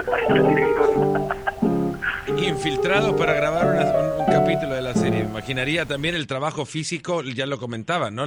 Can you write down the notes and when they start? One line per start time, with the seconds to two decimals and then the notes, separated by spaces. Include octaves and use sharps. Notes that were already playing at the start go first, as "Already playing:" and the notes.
0.07 B4
0.14 A#4
0.21 A4
0.28 C3 D#3 G3 G#4
0.45 G4 A4
0.62 G#4 A#4
0.78 G4 A4
0.95 D3 G3 G4
1.62 C#3 F3 G#3
2.27 D3 G3 G#4
2.45 G4
2.61 G4
2.78 G#4
2.95 D3 G3 G4 A4
3.11 G#4 A#4
3.22 F5
3.28 D5 E5
3.56 F5
3.60 D3 F#3 D5 E5
3.79 F5
3.86 E5
3.94 C#5 D#5
4.19 G5
4.27 D3 F#3 E5 F#5
4.94 A2 F3 G#3